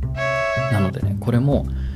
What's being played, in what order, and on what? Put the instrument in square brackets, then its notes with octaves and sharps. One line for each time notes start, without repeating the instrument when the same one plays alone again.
[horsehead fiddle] C#5 E5